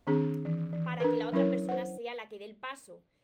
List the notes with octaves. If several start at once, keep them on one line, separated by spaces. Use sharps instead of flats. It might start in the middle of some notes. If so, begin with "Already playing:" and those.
D#3 C4 D4 G#4
E3
E3
D4 A#4 B4
F#3 C#4 E4 A#4 C#5
C5 F#5